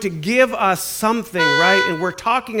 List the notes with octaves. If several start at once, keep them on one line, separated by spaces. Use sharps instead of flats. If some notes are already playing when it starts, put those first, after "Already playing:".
B4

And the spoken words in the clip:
to give us something, right? And we're talking